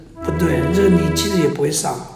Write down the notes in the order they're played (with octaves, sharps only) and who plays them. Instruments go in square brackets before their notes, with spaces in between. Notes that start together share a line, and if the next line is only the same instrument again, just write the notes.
[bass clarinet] E2 [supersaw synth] E4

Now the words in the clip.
不对，就是你其实也不会上。